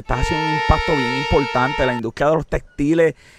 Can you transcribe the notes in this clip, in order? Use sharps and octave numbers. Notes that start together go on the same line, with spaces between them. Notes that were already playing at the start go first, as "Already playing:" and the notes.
A4 A#4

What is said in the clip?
estás haciendo un impacto bien importante. La industria de los textiles